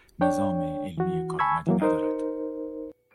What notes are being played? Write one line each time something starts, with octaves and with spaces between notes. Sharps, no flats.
D4 C#5 G5
E3 F#4
G#5 A5 B5 C#6 E6 G#6
E3 F#3 A#3
D#4 A#4 C5